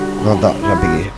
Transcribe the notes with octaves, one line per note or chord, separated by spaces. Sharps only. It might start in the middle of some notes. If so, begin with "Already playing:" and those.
Already playing: D3 G3 F#4
E4
F#4